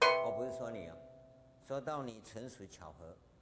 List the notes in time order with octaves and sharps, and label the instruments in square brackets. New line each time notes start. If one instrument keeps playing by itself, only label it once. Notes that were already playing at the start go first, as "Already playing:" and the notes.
[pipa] C3 B4 C6 C#6